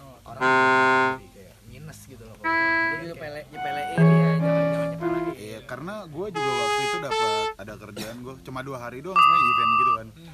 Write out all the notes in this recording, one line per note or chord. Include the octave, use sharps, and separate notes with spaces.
C3
E4
F#5
E3 G#4 C#5
C#4 D5
E4 F4
G#4
A4
D6 D#6